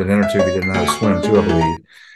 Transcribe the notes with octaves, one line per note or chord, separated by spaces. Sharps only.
E5
C#5
C7
D2
C#6
D4
G#3
G#2
E3
A#5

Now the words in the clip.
an inner tube he didn't know how to swim too i believe